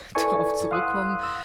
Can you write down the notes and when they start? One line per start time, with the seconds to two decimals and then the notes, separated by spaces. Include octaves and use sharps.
0.15 E4 A4 B4 D5 G#5 C#6
0.71 F5 F#5 C6 D#6 E6 F#6
1.23 E6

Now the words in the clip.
darauf zurückkommen,